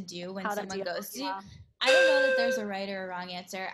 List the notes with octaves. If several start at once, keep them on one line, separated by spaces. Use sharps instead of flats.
C5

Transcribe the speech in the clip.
do when how someone goes to you, yeah. I don't know that there's a right or a wrong answer.